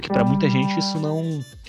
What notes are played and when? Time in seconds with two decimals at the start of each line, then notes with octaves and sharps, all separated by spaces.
0.10 G3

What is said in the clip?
que para muita gente isso não